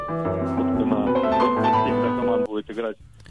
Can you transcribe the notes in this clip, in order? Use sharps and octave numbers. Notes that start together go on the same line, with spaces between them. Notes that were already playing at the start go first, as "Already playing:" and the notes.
Already playing: D5
E3
F#2
C4
C4
B2
C4
B2 B4
C5
A3 E5
A5
B3 C6
A2
A5
A2 B5
B3
B3
B3